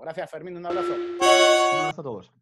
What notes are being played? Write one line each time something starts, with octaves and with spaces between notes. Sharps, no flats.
F4
F4 C#5 D#5 F#5